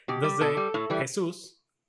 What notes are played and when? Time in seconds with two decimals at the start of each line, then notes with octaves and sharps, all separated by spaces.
0.08 B2 G4
0.24 G3
0.41 B2 A4
0.57 G3
0.74 A2
0.90 E3 G3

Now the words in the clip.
Entonces, Jesús,